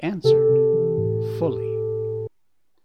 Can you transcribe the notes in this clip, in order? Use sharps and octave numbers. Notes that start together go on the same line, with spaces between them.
C3 G4 A4
C3
E3
A2